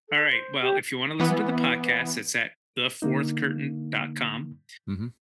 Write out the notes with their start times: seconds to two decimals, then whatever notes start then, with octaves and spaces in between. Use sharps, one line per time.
0.08 A4
0.30 C5
0.61 G4
1.20 E3 B3
3.02 D3 A#3 D#4